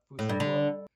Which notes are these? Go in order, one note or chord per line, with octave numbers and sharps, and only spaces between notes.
A2
G2
D3